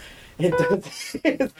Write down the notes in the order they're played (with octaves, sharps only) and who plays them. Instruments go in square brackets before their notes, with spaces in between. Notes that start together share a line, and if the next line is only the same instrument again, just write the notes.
[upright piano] B4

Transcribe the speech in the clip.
Entonces,